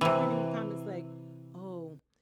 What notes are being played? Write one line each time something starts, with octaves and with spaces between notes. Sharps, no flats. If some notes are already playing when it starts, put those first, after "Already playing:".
C3 E3